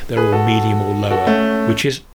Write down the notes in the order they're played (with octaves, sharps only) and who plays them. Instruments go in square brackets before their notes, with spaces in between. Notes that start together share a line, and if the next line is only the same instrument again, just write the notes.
[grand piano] G#4 B4
F#4 A4
F#4 A4
A3 C#4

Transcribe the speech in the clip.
They're all medium or lower, which is